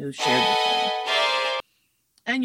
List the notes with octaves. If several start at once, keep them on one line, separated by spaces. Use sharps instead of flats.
A4 B4 D#5 F#5 G#5
G#4 A#4 C5 D5 E5